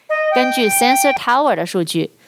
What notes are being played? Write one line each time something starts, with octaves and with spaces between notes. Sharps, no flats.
D#5
G5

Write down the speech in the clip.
根据 Sensor Tower 的数据，